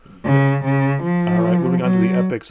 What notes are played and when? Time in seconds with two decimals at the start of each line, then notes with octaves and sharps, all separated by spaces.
0.26 C#3
0.64 C#3
1.03 F3
1.80 F#3